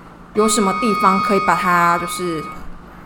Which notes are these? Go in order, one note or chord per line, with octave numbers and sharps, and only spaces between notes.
C#6 D#6